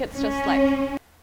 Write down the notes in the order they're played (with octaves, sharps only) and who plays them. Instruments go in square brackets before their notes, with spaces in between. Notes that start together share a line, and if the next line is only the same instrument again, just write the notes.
[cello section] C#4